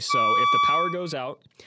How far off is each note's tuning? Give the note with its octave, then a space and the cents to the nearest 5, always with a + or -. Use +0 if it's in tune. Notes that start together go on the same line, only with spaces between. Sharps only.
D6 -35